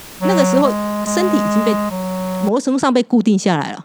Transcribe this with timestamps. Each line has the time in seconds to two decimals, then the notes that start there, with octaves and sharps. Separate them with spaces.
0.21 F#3
0.63 G#3
1.06 G#3
1.91 F#3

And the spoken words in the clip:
那个时候，身体已经被某个程度上被固定下来了。